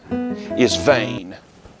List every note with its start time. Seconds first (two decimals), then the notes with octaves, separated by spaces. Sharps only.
0.11 B3
0.30 G#3
0.50 E4
0.71 E4
0.90 B2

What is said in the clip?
is vain.